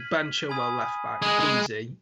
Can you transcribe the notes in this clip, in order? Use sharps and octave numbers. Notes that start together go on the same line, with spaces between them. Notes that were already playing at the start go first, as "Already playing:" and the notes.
Already playing: F6 G#6 B6 D#7 F#7
G#5 B5 D#6 G#6 D#7
G#3 G#5 B5 D#6 G#6 D#7
G#3